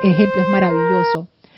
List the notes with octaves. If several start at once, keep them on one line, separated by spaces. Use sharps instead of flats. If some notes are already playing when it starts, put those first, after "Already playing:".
Already playing: C5
A#4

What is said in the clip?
Ejemplo, es maravilloso.